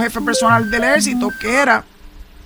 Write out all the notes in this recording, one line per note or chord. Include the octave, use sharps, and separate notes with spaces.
D4
C5
A#2
G6
E5
G#3
B3
G6
D#6